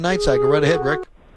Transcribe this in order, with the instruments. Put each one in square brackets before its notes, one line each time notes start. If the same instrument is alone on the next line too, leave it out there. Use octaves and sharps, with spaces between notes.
[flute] G#4
G#4
A4
G#4
F#4